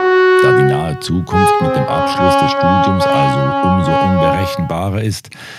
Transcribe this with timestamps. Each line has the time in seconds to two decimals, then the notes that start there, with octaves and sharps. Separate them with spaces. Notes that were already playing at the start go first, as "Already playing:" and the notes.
Already playing: F#4
1.32 G#4
1.60 C4
1.88 C#4
2.17 C#4
2.58 C#4
3.00 C#4
3.44 C#4
3.85 C#4
4.14 C#4